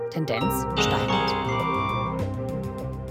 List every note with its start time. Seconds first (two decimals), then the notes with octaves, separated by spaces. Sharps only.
0.37 A#5 E6
0.77 D3 G#3 A3
1.08 C2 G3 G#4 A#5 C6 C#6 C#7
1.49 B5 C#6 D6 C7